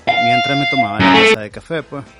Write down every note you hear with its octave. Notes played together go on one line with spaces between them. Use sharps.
F5
F#2
A3